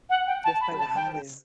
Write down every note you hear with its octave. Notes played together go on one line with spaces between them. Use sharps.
F#5
G5
A5
B5
A5
G5